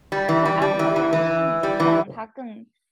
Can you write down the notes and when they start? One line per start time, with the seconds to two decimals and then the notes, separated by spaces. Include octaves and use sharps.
0.12 G3
0.29 E3
0.45 G3
0.62 G3
0.79 E3
0.96 E3
1.13 E3
1.63 G3
1.80 E3